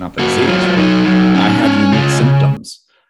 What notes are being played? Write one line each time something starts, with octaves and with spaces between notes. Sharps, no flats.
A#3 F#4
F#3 F4
F#3 D#4
F#3
C#4
C#4
C#3 F4
C#3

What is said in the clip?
not the disease, right? I have unique symptoms.